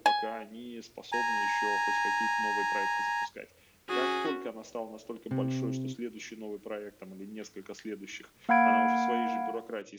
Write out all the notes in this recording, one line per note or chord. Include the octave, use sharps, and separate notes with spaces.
G#5
G#5 A#5
C#4 F#4 G#4 G#5
C3
A#3 F5 F#5 B5 G#6 D7